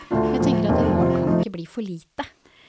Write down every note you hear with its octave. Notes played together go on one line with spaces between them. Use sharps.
D2 D3 A3 D4 F4
A2 F3 A3
F1 D#2 D#3 A3 C4
C3 F3 C4 F4
F3 A3 D#4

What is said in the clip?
Jeg tenker at et mål kan ikke bli for lite.